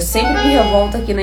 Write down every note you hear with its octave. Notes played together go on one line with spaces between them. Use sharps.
A4
F#5
G#4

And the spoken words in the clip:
sempre me revolto aqui na